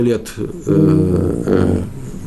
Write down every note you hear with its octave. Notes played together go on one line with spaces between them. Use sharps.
D#3
A#1
G1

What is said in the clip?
лет э,